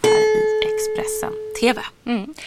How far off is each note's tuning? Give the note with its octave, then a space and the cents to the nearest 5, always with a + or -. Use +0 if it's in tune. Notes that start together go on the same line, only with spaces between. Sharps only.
A4 -35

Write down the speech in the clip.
här i Expressen TV. Mm.